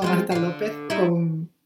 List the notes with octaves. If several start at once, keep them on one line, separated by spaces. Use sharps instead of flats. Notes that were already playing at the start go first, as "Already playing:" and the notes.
G#3 C4 F4
D3 F5
G3 D#4 E4